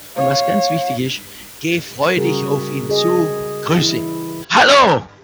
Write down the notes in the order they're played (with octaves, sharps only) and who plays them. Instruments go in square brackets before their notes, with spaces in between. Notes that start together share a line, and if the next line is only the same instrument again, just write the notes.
[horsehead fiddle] C#5 [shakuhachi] F5
[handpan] C#3 G3 F#4 G#4 A#4
G#4 D#5
E3 E4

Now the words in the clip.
und was ganz wichtig ist, geh freudig auf ihn zu, grüße ihn. Hallo,